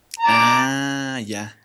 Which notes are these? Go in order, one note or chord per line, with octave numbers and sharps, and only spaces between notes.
A5 A#5 D6